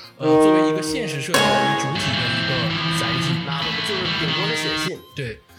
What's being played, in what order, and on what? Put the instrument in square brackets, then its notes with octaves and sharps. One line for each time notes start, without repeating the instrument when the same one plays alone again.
[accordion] D#3
[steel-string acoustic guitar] A2 G#3 G#4 [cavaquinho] C#5
[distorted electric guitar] G2 A3
E3 C4
E3 F3
A3 B4
E3 G3
D#3